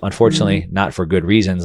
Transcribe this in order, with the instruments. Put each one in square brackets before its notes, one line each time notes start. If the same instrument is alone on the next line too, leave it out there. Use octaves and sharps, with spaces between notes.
[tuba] D#3 [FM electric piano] F#3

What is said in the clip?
Unfortunately, not for good reasons.